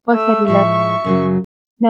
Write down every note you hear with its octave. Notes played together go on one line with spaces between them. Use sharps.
A3 E6
A2 F3 G#3 E5 C#6
F#2 C#3 F#3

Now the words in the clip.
păsările, ne